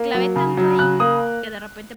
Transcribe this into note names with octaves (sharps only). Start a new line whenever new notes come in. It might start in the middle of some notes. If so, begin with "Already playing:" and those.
Already playing: A#3
F#3
C#3
F#3
C#3 F#6
A#3 D#6